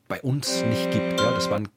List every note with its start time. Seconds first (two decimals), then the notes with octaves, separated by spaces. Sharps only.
0.45 F3 G3 C4
1.18 C5 C6 F6